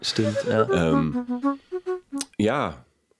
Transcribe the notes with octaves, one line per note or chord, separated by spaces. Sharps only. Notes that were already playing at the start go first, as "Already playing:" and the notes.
D5
C#5
B4
A4
G4
C#4
B3
B3
C#4
F#4
F#4
C#4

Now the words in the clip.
Stimmt, ja. Ähm, ja,